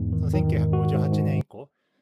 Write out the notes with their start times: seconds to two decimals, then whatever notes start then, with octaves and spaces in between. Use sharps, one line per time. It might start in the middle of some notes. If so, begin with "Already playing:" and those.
Already playing: E2 G#2
0.13 D#3
0.33 D#3
0.53 G#2
0.72 G#2 F#4
0.93 G#2
1.12 G#2